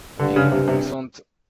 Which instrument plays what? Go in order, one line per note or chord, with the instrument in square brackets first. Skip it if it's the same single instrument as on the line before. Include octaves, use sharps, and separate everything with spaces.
[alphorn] G2 [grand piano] D3
[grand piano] C#3
[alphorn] G2 [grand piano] C3
[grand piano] C3